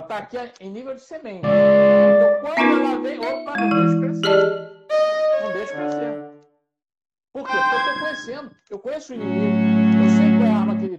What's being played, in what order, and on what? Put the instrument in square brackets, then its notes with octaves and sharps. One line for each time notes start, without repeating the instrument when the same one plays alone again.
[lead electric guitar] G#3 F4 [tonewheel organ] D5
[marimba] B3 C#4 D#4 F4 A#4 B4
E5
G#3 E4
E3 E4
G4 G#4 D5 D#5 A5
[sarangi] D#5
C#5
D3
[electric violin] C5 G5
G#6
[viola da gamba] A2 F#3 C#4